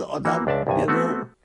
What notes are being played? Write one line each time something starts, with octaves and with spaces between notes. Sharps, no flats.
E3 A#3 F#4
C#2 D4 D5 E5 A5
C2 G2 G#5
A3 B3 C4 F#4